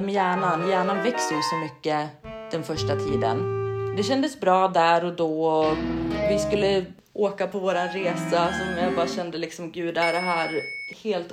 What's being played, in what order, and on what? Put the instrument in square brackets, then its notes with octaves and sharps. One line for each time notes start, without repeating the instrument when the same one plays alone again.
[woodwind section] A4 B4 C5 G#5 A#5 B5
F#2 D#3 D#6
A#2 D3 A4 C#5 A#5 D#6
E4 G4
D#4 F#4 A#4 D#5 A#5
B4 C5 A5 A#5 C6
[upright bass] D#3 [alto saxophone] A3
[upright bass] G#2 [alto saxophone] G4
[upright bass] E2 A2
[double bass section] B1 B2 B3 [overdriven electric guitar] E3 F3
[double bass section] C#2 D#3 [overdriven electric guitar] G#3 [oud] D#4 G#4
[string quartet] G#5
E3 F#3 A3 C4 D#4 E4
D#2 F4 G5 G#6
A3 C4 C#4 G4 C#6
[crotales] C#7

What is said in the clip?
med hjärnan. Hjärnan växer ju så mycket den första tiden. Det kändes bra där och då. Vi skulle åka på våran resa som jag bara kände liksom gud är det här helt